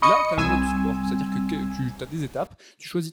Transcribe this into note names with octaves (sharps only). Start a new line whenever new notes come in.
D#5 B5 C#6 D#6 C#7
C2 G3 C4 G#5 E6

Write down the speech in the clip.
Là, tu as un mode sport, c'est-à-dire que que tu as des étapes, tu choisis